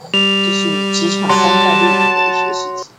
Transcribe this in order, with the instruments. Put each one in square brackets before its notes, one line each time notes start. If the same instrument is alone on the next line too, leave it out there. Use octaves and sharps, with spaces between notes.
[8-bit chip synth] G3 [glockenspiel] F7
[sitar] F#3 [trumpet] A5 [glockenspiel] C6